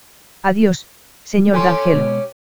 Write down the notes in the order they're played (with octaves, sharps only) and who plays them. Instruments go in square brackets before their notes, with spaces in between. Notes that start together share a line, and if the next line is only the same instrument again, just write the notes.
[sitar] C#4 G4 [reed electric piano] A4 G#5 C6
[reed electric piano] B2 G#3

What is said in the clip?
Adiós, señor D'Angelo.